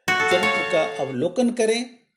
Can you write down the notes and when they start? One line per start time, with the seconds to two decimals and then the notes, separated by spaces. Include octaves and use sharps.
0.08 F#4
0.19 A4
0.31 F5
0.43 C#5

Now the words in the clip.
चरित्र का अवलोकन करें